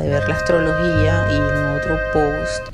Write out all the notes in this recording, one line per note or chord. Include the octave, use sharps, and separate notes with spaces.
C5 D#5